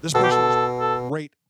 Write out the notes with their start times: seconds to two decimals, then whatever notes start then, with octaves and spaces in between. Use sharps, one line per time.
0.15 B2 A4
0.23 G4
0.31 A4
0.80 A4